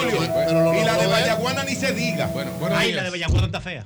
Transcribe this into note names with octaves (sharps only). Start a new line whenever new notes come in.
E2 F#5
E2
E5
E2
E3 D#5
C3
C3
E3
F#2
F#2
G#2
F#3
F#3
E3
C#3
C#3
E2 C#5
E3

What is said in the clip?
Julio, y la de Vallaguana ni se diga. Bueno, Ay, la de Vallaguana está fea.